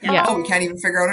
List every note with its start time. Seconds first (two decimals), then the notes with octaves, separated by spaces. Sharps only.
0.09 C#4
0.18 F4
0.28 B3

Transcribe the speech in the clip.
Yeah. oh, we can't even figure out